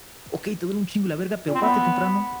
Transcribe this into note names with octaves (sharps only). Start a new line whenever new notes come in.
A#2
C4
B3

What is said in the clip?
Ok, te duele un chingo la verga, pero párate temprano.